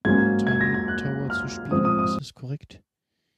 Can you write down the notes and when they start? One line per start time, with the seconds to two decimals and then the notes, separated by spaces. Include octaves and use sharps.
0.05 G#2 F#3 A#3 C#4 G#6
0.47 G#6
0.61 A#6
0.74 G#6
0.88 F#6
1.30 F6
1.71 G#2 F3 C4 D#6
1.85 D#6
1.99 D#6